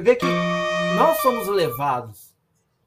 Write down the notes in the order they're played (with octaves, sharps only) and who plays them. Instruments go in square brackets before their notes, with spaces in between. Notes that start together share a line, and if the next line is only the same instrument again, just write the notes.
[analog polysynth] F3 C#6 D6 [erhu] D#5
[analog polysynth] D6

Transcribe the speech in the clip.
vê que nós somos levados